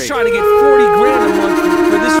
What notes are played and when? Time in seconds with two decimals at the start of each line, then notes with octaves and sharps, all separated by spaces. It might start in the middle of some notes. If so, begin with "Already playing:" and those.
0.14 A#4
0.37 G#4
1.05 D#4
1.12 F4
1.20 D#4
1.27 F4
1.33 D#4
1.41 F4
1.49 D#4
1.56 F4
1.63 D#4
1.70 F4
1.77 D#4
1.84 F4
1.91 D#4